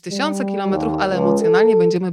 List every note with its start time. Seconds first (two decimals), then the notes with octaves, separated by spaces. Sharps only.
0.11 G3
0.71 D#2
1.10 C#2
1.41 A4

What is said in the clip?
tysiące kilometrów, ale emocjonalnie będziemy